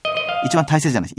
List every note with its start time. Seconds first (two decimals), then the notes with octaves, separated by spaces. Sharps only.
0.05 D#5
0.17 D#5
0.29 F5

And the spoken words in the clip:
一番大切じゃないです。